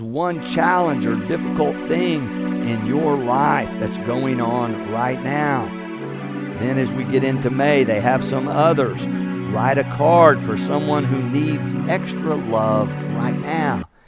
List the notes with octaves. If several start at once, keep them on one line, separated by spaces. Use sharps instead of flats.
F#3 B3 D4
F#3 A3 E4
C#3 G3 B3 D4
B2 F#3 C#4
D3 F#3 B3